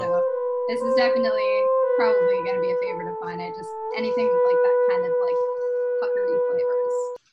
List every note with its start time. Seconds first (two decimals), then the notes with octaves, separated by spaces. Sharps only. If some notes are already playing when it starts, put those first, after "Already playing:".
Already playing: C5
0.27 B4
0.80 C5
1.32 C5
1.83 B4
2.36 B4
2.87 A4
3.90 B4
4.95 B4
5.47 B4